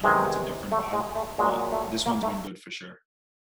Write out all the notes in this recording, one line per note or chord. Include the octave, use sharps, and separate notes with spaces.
E2 C3 D#3 G#3
A3
G#3
A3
A#2 F#3 G#3
A3
A#3
A3